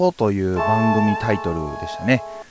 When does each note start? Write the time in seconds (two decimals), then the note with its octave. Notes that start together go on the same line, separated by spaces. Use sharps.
0.56 G#3 A3 A5
1.68 G#5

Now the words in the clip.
という番組タイトルでしたね。